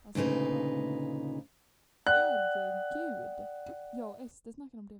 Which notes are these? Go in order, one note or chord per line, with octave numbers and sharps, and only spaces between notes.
D2 A#2 C#3 D#4 B4
D5 F#5 G5 F#6